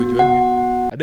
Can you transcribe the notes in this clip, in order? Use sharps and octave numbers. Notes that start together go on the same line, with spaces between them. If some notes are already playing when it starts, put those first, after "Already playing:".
Already playing: B3 F#4
F#5